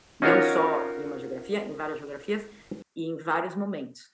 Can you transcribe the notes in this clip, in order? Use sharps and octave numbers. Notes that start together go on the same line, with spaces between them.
C#4 D#4 F4 F#4 A#4 C#5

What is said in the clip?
não só em uma geografia, em várias geografias e em vários momentos.